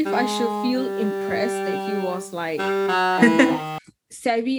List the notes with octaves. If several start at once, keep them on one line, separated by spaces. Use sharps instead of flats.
G3
G#3
G3
G3
F#3
E3
D#3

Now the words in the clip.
if I should feel impressed that he was like savvy